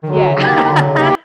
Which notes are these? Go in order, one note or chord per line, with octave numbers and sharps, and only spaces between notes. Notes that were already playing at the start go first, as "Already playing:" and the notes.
D#3
D3 F#3
C#3
A#3 D#4 G4
D#3
D3 F#3
C#3
A#3 D#4 G4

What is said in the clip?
yeah